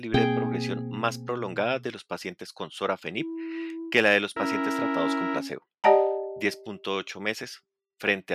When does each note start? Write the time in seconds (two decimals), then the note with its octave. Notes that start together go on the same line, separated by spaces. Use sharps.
0.14 B2 A#3 C4 G#4 G5
3.14 E4
4.36 C#4 E4 A#4
5.84 G4 D5 D#5 F#5 A5 A#5